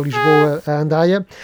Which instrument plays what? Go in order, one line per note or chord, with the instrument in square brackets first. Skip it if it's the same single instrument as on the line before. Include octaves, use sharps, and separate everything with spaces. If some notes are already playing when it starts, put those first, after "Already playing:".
[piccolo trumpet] G#4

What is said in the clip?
Lisboa a Andaia,